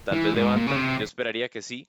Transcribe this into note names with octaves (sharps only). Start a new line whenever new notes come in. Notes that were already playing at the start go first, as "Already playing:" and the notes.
E3
G#2
A#2
C#3
C3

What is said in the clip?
Tal vez levantan. Yo esperaría que sí.